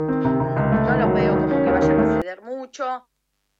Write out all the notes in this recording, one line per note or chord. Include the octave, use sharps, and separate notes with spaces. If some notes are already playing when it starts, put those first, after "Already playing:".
Already playing: D#3
C4
C3
C3
C#2
A3
D#3
F#3
D#3
D#3
C#4
D#2
D#3
A3